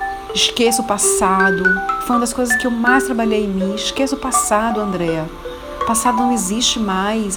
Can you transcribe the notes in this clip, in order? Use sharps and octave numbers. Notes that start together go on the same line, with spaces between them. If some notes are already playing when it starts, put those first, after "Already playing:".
Already playing: G5 A6
A4
G5
G4
G4 G6
F#6
G5
E6
C#5 D6
F#5 A6
G4 F#6
G4
C#5
A4
F#5 D6
F#5
B4
B4
B4 C#6
B5
G5